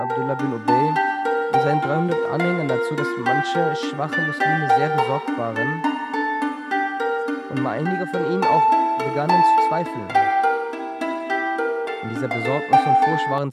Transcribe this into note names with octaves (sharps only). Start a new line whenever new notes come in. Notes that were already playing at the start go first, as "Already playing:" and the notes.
Already playing: G4 A5
A#4
D4
D4 A5
G4
A#4
A#4 G5
F4
A#4
F4 F5
A#4
F4
G4
A#4
D4
D4 D5
G4 D5
A#4 G5
A4 A#5
D4
A4
D4 A#5
A4
D4
G4
A#4
D4
D4
G4
A#4
A4 A5
E4
A4
E4 A5
A4
E4
F5
G4 G5
A#4
E4
E4
G4
A#4
A4 F5
D4
F5
A4
D4 G5
A4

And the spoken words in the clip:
Abdullah bin Ubay und seinen 300 Anhängern dazu, dass manche schwache Muslime sehr besorgt waren und einige von ihnen auch begannen zu zweifeln. In dieser Besorgnis und Furcht waren